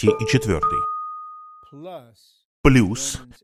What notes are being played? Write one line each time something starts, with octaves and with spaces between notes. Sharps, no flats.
A4
D#6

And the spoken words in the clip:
и 4. Плюс